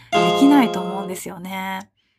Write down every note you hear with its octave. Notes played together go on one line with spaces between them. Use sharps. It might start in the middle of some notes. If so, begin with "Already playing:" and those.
F3 G#3 F5